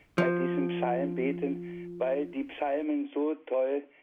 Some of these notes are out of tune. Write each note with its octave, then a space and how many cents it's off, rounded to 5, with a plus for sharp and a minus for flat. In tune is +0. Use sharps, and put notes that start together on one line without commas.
F3 +0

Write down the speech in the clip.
bei diesem Psalmbeten, weil die Psalmen so toll